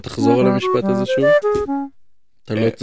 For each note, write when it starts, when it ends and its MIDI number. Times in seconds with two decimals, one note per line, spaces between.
0.19 0.35 61
0.40 0.60 55
0.61 0.75 66
0.82 1.06 55
1.07 1.20 72
1.21 1.37 74
1.43 1.64 68
1.67 1.84 61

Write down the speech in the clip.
תחזור על המשפט הזה שוב. אתה לא אה.